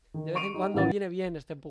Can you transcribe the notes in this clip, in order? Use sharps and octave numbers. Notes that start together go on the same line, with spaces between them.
D#3
C6 C#6 D7 D#7 F7
D#4 G4
A1 D#3 B4 F5 F#5 A6